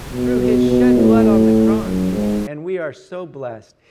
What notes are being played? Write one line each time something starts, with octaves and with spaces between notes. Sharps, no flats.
B2
B2
B2
A2
F#2
G#2